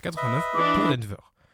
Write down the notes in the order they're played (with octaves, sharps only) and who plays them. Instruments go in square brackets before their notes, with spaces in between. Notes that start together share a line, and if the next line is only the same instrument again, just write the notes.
[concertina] B4 D#5 E5
[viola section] E3 D4 [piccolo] D6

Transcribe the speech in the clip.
89 pour Denver.